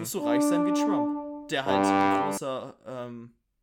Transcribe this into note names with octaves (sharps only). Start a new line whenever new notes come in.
D4
G2